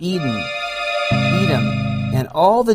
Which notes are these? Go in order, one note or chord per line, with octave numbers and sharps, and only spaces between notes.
D5 F5 D#6
G#1 C3 G#3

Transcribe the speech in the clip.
Eden, Edom, and all the